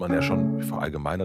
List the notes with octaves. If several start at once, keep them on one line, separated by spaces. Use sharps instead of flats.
C#4
C#3
A3